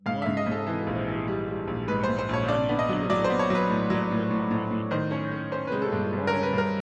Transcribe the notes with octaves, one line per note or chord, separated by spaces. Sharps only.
G#2 F5
G#2 E5
D#5
G#2 A4
E3 A4
A#1
E3
G3
G3
A#1
G#2 B4
G#2 C5
C5
A#1 C#5
D4 D5
B3
D#5
F#3
F#3 D5
C5
B3
C#5
F#3 B4
A2
F#3
A2
A2
A2
A2
D#3 C5
C#4 C#5
C#4
C#4 C5
G#3 B4
A4
G2
G2
A#4
C#4
B4
G2 A#4